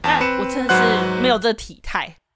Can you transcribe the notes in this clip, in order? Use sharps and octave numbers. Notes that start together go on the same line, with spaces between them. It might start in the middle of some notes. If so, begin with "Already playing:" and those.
E2 A5
C4 B4 C#7 E7
G#2 F#3 B4 C5 F#5 F#6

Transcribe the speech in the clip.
但我真的是没有这体态，